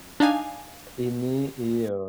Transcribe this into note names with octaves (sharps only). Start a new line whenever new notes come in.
D4 D#4 F5 G#5